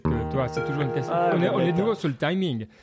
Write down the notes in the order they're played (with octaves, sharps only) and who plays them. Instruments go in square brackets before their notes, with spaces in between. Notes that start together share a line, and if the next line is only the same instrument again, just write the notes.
[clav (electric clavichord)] D#2 [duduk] D#3
[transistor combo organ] F4 G#4 [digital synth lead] A#4
[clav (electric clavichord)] G4